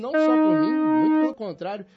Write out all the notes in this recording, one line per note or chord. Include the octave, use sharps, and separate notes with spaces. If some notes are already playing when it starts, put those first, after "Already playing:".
D#4